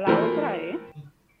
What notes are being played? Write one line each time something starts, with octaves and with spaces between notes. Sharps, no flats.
E3 F3 A3 A#3 A#4 C5